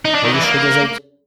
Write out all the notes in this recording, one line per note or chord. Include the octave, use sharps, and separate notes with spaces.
D#4
D4
D#3
E3
A#3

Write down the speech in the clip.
vagyis hogy ez egy